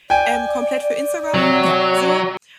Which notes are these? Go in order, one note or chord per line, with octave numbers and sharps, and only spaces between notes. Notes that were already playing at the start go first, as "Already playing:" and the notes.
D5 G5 G#5
C3 F#3